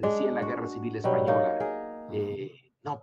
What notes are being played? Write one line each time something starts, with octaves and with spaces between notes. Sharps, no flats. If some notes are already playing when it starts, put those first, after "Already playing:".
G#3 D4
F#4
B2 F#3 G3
F#3 A#3 D#4
G#4 A#4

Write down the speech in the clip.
decía en la Guerra Civil Española, no